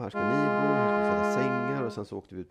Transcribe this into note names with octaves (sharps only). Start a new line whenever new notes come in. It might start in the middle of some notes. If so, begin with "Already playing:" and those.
G#3 F4